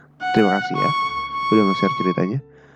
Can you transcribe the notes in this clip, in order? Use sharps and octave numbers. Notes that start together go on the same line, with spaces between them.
F#5
C#6
C#6